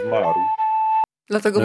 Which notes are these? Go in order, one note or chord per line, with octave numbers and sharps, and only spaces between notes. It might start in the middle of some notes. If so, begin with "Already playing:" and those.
Already playing: B4
A5
A5